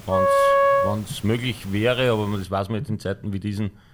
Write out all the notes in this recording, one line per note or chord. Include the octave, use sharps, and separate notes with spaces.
C#5